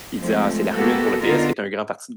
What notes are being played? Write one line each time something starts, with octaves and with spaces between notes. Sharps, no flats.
F3 G#3 A3 C4
G#3 A#3 B3 F#4 G4 A4
D3 B3 D#4 F4 A#4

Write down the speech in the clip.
Il dit ah c'est la ruine pour le PS qui est un grand parti de